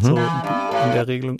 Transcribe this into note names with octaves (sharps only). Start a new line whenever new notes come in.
E3
G2
A2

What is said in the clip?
So in der Regelung.